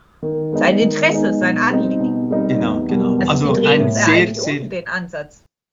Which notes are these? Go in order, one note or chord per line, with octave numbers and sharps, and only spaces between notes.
D#3
G#3 B3 D#4
D#3
G#3 B3 D#4
B2
G3 C4 D#4
B2
G3 C4 D#4
E2
B2 G3 A#3
E2
B2 G3 A#3
A2